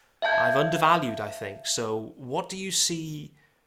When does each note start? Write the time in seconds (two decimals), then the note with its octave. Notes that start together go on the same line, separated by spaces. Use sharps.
0.22 E5 F5 A5 G6 G#6